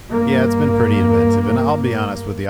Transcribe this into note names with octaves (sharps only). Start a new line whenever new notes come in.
G2 A#3